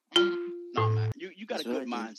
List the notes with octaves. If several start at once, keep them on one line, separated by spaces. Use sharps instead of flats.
F4
A2